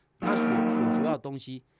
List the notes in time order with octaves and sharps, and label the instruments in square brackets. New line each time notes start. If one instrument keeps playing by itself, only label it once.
[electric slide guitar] F#3 A#3 D#4 A#4